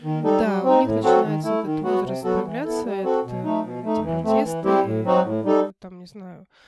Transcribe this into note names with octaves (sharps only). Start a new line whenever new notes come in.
D#3
G3 D#4 A4
G3
C4 D#4
A2
F#3 C4 F#4 A4
D#3
A3 E4
D#3
F#3 B3 F#4
C3
F#3 B3 F#4 A4
E3
B3 E4 A4
G3
C4 F#4 A4
B2
A3 D#4
B2
A3 D#4
E3
A3 C4
E3
G3 C4 E4 G4
A2
F#3 C4 D#4 F#4
A2
G3 D#4 A4